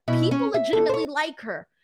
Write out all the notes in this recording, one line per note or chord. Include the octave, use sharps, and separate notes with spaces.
B2 E4
C#4
E5
E2 A4
C5 C#5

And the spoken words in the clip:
People legitimately like her.